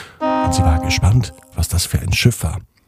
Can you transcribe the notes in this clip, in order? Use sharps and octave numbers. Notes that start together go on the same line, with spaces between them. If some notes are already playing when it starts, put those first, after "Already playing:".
C4 D#4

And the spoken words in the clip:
Und sie war gespannt, was das für ein Schiff war.